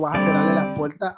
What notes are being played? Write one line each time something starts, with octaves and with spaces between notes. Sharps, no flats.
D3 G3 C4 D5